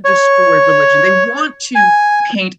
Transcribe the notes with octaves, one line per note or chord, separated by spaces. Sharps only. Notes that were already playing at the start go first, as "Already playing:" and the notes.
C#5
G#5